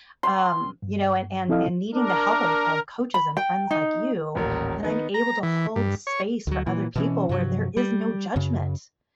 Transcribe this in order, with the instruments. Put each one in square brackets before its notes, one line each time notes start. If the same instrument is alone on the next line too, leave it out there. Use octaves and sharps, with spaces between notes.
[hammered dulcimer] C6
[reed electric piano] G2
F3 C4 E4 A4 D#5 F5
[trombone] D4 [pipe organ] A#4
[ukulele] B5
G5
D#4
[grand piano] D#1 A1 A#4
D#3 B3 D#4
[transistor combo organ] A#5
E3
G2
C#5
[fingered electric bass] D2 F#3
A#2 E3
B2 E3 C#4
G2 C3 F3 F#3
G3
F#2 C#3